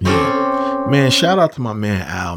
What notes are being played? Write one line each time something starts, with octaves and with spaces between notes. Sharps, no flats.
C4 C#4 G4 A4